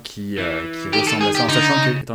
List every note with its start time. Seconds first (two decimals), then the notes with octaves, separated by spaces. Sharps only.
0.38 E3
0.93 D#3 G4
1.07 A4
1.21 G#4
1.35 G4
1.48 D3 D#4
1.77 C#3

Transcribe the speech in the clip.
qui, euh, qui ressemble à ça, en sachant que, étant